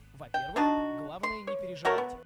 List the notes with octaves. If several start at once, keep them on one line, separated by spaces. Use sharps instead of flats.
G5
D4 D#4 F#4 A5
C6
C#5
A3 F#4 A#4 C#5
B3